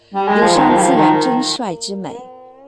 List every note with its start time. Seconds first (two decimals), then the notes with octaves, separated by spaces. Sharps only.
0.15 G3
0.28 G#3
0.41 F3
0.55 D#3
0.69 F3
0.76 G3
0.82 F3
0.96 D#3